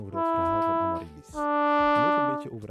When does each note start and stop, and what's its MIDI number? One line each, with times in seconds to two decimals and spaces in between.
0.14 1.01 64
1.35 2.45 62